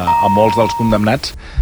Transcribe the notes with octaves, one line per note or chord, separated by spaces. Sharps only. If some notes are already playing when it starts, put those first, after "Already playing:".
A#5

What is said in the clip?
a molts dels condemnats